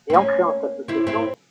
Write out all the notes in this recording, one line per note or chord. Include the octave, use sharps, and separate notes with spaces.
C4
A#3 C#4
C4 E4
C4 E4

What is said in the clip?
Et en créant cette association,